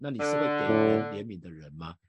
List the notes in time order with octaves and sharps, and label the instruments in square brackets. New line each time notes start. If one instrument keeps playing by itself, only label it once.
[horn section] D3
[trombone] A2